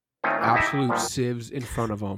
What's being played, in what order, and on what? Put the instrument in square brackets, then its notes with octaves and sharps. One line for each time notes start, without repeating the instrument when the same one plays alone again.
[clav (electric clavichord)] D#3 A3 C4 C#4 F4
C3 D#3 E3
D#4 E4 G4 A4 D#5 E5
G5
A#2 D#3 F3 G3